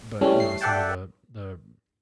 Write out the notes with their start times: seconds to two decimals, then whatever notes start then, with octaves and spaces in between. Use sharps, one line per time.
0.21 C#3 E3 G3 A3 C#4
0.40 C7
0.61 A4 D5 E5 F#5 G5 A5